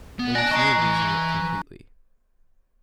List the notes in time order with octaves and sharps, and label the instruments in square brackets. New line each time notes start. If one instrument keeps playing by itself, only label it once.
[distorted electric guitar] B3
[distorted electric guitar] D5 A5 [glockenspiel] G#5 F#6 A#6
[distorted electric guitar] D#5 G#5 [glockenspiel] A#5 C#6
[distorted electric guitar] E3